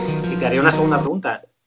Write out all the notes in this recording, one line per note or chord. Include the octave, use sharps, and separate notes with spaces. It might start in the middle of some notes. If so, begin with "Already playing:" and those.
Already playing: F#3 B3 F4 A#4
D#3
F3
D3
D#3 F#3 B3 D#4 A#4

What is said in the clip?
Y te haría una segunda pregunta